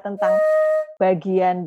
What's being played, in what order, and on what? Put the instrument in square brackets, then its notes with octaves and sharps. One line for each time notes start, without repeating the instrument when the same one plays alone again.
[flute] D#5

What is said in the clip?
tentang bagian